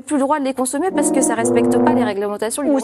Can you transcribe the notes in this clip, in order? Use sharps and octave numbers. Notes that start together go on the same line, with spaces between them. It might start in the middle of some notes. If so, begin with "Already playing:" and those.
F#3 A#3 D4 D#4 F4
A#2 B3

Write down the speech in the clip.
plus le droit de les consommer parce que ça respecte pas les réglementations Ou l'Union